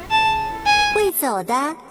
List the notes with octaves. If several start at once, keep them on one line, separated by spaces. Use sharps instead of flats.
A5
G#5